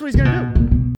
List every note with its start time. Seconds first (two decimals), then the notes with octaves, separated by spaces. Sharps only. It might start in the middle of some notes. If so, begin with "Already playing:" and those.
0.14 C3
0.25 B2
0.55 A#2
0.71 B2